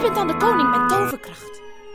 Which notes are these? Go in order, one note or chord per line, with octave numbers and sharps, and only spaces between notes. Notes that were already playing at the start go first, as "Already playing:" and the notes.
Already playing: E2 D3 A3
B3
B2